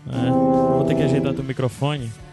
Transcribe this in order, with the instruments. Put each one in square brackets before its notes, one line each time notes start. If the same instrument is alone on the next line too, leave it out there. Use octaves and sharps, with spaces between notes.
[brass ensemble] E2 C3 E3 C4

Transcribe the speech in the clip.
É. Eu vou ter que ajeitar teu microfone